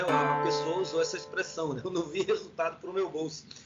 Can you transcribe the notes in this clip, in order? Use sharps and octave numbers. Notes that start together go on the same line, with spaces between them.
D3 C4 C#4 A4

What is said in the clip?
A pessoa usou essa expressão, né? eu não vi resultado para o meu bolso.